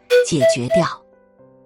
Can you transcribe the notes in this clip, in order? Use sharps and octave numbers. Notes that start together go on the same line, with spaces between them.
B4
E5
E5